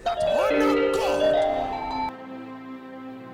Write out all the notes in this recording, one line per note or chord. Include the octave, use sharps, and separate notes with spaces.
F5
D#5
D5
C5
D4 G4 A#4
A#4
C5
D5
D#5
F5
G5
F5
A5
A5